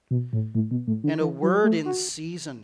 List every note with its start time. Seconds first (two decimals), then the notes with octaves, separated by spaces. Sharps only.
0.11 B2
0.33 A2
0.55 A2
0.71 B2
0.87 A2
1.04 D3
1.20 E3
1.42 F#3
1.64 A3
1.85 F#4